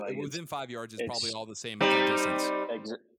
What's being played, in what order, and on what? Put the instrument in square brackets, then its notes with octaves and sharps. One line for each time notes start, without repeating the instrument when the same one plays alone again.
[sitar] G3 C4 D#4